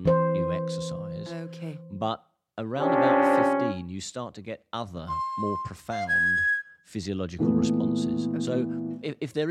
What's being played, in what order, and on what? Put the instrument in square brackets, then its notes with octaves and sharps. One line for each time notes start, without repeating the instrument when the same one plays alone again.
[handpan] E3 C5
[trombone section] C3 F3 D4 [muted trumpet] C#4
[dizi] C6
F5
G#6
[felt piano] A#2 E3 A3 B3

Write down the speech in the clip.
not you exercise. Okay. But around about 15, you start to get other more profound physiological responses. So, if, if there